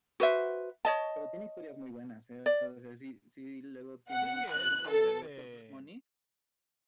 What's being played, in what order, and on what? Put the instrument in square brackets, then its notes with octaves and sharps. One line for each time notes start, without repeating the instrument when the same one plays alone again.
[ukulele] F#4 B4 C5 E5
C#5 D#5 A5
D5
[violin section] F#5
F#6
A4